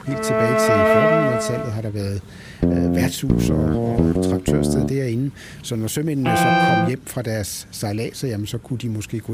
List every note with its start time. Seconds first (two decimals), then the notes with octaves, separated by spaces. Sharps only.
0.10 A3 E5
2.63 F2
3.30 A#1
3.48 D#2
3.74 A#2
3.98 E2
4.15 F#2
4.48 D2
6.26 E3 F3 G5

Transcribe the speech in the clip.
Helt tilbage til 1400-tallet har der været øh, værtshus og, og traktørsted derinde. Så når sømændene så kom hjem fra deres sejladser, jamen, så kunne de måske gå